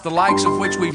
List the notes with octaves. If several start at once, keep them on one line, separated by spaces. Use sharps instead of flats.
A5
G2 G3 C6
C6
A6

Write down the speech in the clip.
the likes of which we've